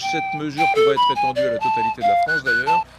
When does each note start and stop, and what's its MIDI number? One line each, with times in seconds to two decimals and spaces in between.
0.02 0.35 79
0.57 0.75 79
0.75 0.91 69
0.96 1.11 83
1.15 1.29 80
1.35 1.59 74
1.60 1.91 81
2.01 2.26 77
2.27 2.38 90
2.46 2.61 90
2.66 2.79 81